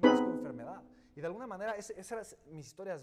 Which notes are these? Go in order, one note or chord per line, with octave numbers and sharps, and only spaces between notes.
B3 C4 D#4 G#4 B4 B5